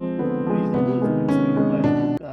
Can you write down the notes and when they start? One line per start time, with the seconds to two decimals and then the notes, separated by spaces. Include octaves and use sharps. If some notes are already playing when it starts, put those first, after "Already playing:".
Already playing: F3 G#3 C4
0.19 D3 B3
0.46 F3 G#3
0.74 C3 B3
1.01 D#3 G#3
1.28 C3 C#4
1.56 D#3 G#3
1.83 B2 D4